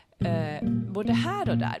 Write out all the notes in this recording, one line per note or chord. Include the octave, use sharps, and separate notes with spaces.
A#2 G3 A#3
A#2 G3 A#3
A#2 A#3
A#2 A#3